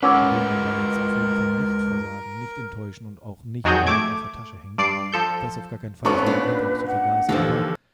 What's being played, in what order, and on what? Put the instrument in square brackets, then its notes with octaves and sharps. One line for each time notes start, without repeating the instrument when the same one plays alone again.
[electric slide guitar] G#3 F4 B4 [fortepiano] C#4 [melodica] A#4 [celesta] F#5 D6 E6
[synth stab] F2 D#3 F#3 F#4 G#4 G6
A3 D6 G#6
G2 D5 C7
F3 A4 G6
[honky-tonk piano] G#1 A4 C#6 [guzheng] C#4 F#4 [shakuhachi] B4
[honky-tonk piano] A#2 [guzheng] D4
[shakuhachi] F#5
[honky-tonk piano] D#2 [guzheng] D3 E3 F3 [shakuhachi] A4